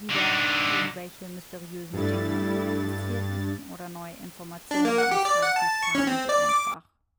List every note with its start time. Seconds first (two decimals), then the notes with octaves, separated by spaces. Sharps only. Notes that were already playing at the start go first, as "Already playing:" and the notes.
0.11 D3 D#4
1.93 G2 G3 A3 E4 A6
4.71 D4
4.85 A#3
4.98 F#5
5.11 G4
5.25 D5
5.42 F#5
5.56 A5
5.83 C#6
5.95 C#4
6.07 C4
6.29 D5
6.49 D6